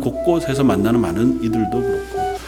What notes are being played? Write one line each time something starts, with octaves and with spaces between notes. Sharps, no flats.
E5
G#4
F4
E4
F#5
G4
F#5